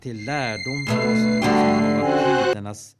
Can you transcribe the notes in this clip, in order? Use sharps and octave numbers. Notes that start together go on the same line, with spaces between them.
C7
D2 B2 A3 B4
D3 F3 G3 A3 D4 F#4 G4
C4 C#4 F#4 C5 G#5 F#6